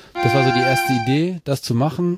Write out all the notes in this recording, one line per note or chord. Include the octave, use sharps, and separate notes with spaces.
F4 G5 D7